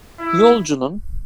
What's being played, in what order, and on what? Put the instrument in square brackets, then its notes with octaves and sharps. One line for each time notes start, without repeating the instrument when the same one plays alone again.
[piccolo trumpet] E4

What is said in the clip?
yolcunun